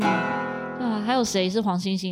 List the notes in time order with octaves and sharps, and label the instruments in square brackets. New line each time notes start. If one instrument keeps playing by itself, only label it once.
[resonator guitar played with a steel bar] E2 B2 G#3 C4 E4 G#5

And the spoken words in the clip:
嗯，对。啊，还有谁是黄星星？